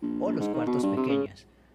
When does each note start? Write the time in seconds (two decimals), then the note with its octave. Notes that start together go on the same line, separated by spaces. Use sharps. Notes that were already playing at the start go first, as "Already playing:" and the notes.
0.02 A#1
0.26 A#1
0.40 G#2
0.54 D#3
0.67 B2
0.82 G2
0.97 C3
1.09 C#3